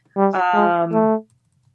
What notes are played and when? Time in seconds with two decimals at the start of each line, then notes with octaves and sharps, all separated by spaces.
0.17 G3
0.54 G#3
0.92 A3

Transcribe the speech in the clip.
Um,